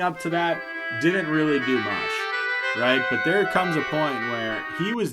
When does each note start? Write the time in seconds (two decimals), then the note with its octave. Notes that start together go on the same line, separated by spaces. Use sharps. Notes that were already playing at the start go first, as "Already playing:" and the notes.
0.15 C5
0.30 G4
0.44 E4
0.59 E4
0.73 E4
1.02 E4
1.09 F#4
1.17 E4
1.32 D#4
1.46 E4
1.60 F#4
1.75 G4
1.89 A4
2.18 G4
2.32 B4
2.47 B4
2.62 C5
2.76 B4
2.85 C5
2.95 F#5
3.34 F#5
3.44 E5
3.54 C5
3.63 G4
3.77 F#4
3.91 G4
4.21 F#4
4.50 D#4
4.69 D#4